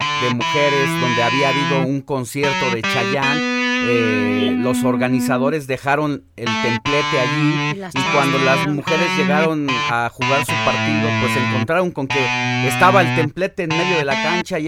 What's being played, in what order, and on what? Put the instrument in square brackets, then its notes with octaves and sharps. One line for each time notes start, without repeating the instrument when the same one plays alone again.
[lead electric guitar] D3
E3
F#3
G3
B3
A3
D3
F#3
E3
F#3
D3
B2
A2
B2
D3
A3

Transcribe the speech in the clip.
de mujeres donde había habido un concierto de Chayán eh, los organizadores dejaron el templete allí y, cuando las mujeres llegaron a jugar su partido, pues se encontraron con que estaba el templete en medio de la cancha y